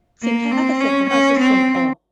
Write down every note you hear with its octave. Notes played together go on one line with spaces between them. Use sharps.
A#3
C4
C#4
C#4
C4